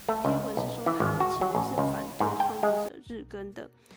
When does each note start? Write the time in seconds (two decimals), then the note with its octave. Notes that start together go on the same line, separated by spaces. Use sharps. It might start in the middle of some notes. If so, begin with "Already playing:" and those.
0.09 A3
0.25 C#2
0.57 B1
0.86 E3
1.00 G#1
1.20 F#4
1.41 F#3
1.55 A1
1.78 C#2
2.20 G#2
2.40 G5
2.63 G#3